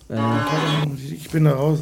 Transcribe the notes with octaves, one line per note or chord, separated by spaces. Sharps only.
C#3
D3
C#3 C#4
B2 B3
A2 A3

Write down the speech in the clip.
Äh, Keine Ahnung, ich, ich bin da raus.